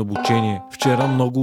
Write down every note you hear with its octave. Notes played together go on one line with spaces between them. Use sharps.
B3
C4
C#4
D4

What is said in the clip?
обучение. Вчера много